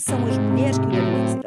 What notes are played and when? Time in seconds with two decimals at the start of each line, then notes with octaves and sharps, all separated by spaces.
0.08 G#2 C3
0.30 C4
0.50 C3
0.72 C3
0.92 A2 F#3
1.13 C4